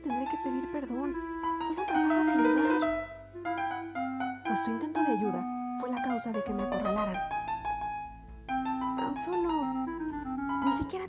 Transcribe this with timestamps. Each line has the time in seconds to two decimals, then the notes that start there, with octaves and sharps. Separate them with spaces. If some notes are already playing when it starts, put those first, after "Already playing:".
0.10 G#5
0.26 A5
0.43 F4
0.94 E4
1.03 F4
1.14 E4
1.43 B5
1.61 A#5
1.78 G#5
1.88 G5
1.94 D#4 F#5
2.10 E5
2.27 F5
2.39 A#4
2.44 B4
2.57 A#4
2.65 C5
2.70 B4
2.82 E5
3.35 F4
3.45 E4 F5
3.58 G5
3.71 F#5
3.95 C4 F5
4.20 F#5
4.45 E4 G5
4.95 D#4 G#5
5.22 B3
5.97 G5
6.10 F5
6.34 C#5
6.47 B3
6.59 C#5
6.72 D5
6.85 D#5
6.98 D#5
7.14 G5
7.31 G#5
7.48 A5
7.65 G#5
7.81 G#5
8.49 C4 G5
8.65 A5
8.81 B5
8.98 A#5
9.16 G#5
9.33 A5
9.49 A#5
9.62 C4
9.74 C4
9.87 E4
10.00 D#4
10.13 D4
10.25 C4
10.37 C#4
10.49 B5
10.62 B5
10.67 A#5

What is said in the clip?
tendré que pedir perdón? Solo trataba de ayudar. Pues tu intento de ayuda fue la causa de que me acorralaran. Tan solo... Ni siquiera